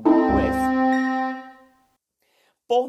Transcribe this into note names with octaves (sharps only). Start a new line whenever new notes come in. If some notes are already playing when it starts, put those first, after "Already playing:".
C4 D#4 E4 A4
C#2 G2 D3
A#6